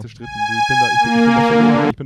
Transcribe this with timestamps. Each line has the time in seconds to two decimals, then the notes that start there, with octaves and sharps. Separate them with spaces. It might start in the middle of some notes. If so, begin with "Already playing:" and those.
0.21 G#5
0.99 A#3
1.48 D3